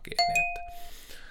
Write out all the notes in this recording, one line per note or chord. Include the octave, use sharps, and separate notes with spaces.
F5
D#7